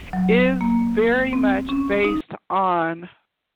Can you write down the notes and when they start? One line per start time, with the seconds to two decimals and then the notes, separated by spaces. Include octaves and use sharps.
0.13 F#3
0.61 A#3
1.33 C4
1.69 C#4
2.04 D#4